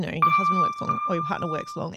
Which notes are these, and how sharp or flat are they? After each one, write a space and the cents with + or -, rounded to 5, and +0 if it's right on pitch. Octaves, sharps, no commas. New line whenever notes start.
D6 +0
D6 +25